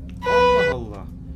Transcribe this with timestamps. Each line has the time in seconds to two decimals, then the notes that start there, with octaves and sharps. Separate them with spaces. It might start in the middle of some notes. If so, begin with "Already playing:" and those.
0.24 B4